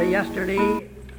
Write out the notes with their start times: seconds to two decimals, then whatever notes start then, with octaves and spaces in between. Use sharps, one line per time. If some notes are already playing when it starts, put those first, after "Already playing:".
Already playing: A#3 E4 G#4
0.58 A#3 E4 G#4 B5